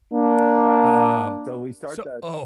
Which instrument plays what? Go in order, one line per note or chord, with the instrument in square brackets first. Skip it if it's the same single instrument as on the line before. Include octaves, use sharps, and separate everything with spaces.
[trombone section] A#3 D4